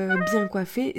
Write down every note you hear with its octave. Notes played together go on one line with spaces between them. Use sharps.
F#5
C5
D#5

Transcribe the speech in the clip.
bien coiffé.